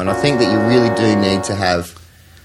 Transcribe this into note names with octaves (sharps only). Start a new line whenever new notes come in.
A#2 A#3 C#4 F#4